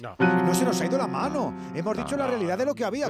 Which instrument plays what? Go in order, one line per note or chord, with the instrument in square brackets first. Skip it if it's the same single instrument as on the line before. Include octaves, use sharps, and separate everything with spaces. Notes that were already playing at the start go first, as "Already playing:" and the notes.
[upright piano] C3 F3 F#3 F#6 D#7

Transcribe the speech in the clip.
No, no se nos ha ido la mano. Hemos dicho la realidad de lo que había.